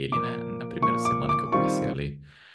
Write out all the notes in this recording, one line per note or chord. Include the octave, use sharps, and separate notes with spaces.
A#2 F3 A#3 D6
A#2 F3 A#3 C#6
D6
D6
D#3 G3 C4 F4 C#6